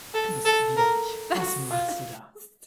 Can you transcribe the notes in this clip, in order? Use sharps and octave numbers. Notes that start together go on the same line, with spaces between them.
A4
A4
A#4
F#4
F4